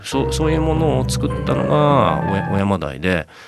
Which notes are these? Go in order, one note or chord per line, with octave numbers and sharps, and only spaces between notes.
C2 C3 D#3 A#4
B4
C#2 B2 G3
F#2 D3 G3 C5
D5
C#5
F2 C3 E3 D5
G5
A5
G#5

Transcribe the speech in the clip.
そうそういうものを作ったのが小小山台で。